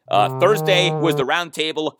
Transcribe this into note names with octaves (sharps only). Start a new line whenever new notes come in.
C3
D3
D#3
D3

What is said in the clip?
Uh, Thursday was the roundtable.